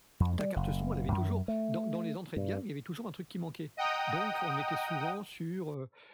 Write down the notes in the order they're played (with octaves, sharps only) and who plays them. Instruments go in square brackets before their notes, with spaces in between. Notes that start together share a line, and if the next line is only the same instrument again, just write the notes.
[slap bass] F2
G3
F#1
F#2
A3
G2
[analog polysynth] D#5 F#5 G5 A#5 D#6